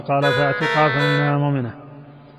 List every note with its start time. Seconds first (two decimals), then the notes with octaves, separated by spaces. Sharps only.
0.22 G#3 B4
0.61 A3 A#4
0.99 B4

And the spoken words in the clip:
قال فاعتقا فإنها مؤمنة.